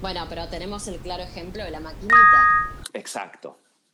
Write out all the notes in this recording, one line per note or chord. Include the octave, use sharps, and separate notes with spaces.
D#6 G#6 A#6